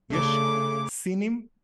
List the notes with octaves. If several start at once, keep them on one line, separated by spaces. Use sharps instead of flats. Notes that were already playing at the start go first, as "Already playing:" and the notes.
C#3 A3 D4 A4 D6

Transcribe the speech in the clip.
יש סינים